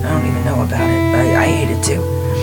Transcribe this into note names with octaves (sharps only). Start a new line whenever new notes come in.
B2
E4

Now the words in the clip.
I don't even know about it. I, I hate it too.